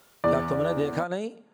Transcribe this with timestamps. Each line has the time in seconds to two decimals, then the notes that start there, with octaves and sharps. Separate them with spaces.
0.24 E2 D5